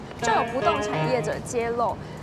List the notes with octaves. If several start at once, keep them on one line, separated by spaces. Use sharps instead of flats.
A#3
A3
G#3
D#3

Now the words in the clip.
就有不动产业者揭露，